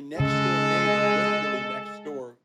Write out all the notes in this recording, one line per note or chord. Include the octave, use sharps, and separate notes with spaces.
C#3 G#3 A4 D#5